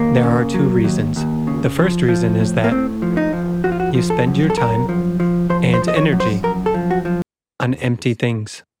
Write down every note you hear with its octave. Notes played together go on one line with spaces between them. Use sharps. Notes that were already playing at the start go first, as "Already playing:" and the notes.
Already playing: D#2 A#3
C#3
F#3
D#2
D#2
C#3
F3
F3
A2
A#3
A2 C4
F3
D#4
F3
F3 F#4
F4
F#4
F3
A4
F#2
A4
F#2 A#4
F3
F3
F3 C5
C5
F3
D#5
C#5
F#2
C5
F#2 A#4
A4
F3
F#4
F3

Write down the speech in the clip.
There are two reasons. The first reason is that you spend your time and energy on empty things.